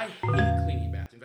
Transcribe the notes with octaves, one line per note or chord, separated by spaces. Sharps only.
A2
D3
E2
G#3